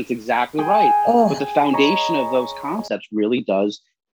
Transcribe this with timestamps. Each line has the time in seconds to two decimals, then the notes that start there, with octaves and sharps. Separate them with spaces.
0.59 G#4 G5 G#5
1.73 C#5 D#5 A#5 B5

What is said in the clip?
It's exactly right. Oh. But the foundation of those concepts really does